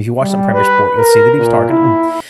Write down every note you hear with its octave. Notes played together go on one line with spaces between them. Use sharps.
G3
B4
A#4
A#2
E4